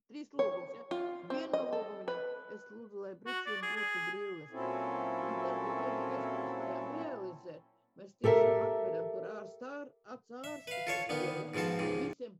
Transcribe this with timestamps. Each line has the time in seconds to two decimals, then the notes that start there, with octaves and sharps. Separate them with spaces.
0.39 C#5
0.91 F4
1.30 C4
1.53 D#5
1.73 A4
2.08 B4
3.26 F#4
3.46 D5
3.63 G#4
3.76 G#4
4.51 A#2 F#3 C4 C#4 E4 A4
8.24 G4 A4 A#4 E5
10.44 E5
10.67 B4 F5
10.87 F4 A4 C#5
11.09 D3 D#3 B3
11.54 G#2 B2 F3 C4 A4
11.79 C#2 G#2 C3